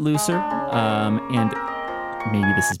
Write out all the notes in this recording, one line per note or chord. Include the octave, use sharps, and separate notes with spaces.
G#3
D4
C#3
A#3
C#6
C4
A#4
D#5
F3
C#6
G#5